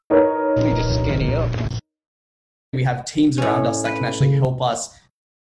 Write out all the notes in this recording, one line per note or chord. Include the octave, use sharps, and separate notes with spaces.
D#4 A#4 B4 C#5 D#5
A2 C#4
B4
C#3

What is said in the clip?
Need to skinny up. We have teams around us that can actually help us.